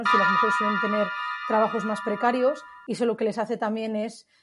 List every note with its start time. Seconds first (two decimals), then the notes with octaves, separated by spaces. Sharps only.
0.05 B5 D6 D#6 F6 A6 A#6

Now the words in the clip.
Es decir, las mujeres suelen tener trabajos más precarios y eso lo que les hace también es,